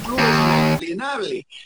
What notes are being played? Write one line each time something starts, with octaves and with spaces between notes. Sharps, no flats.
D#2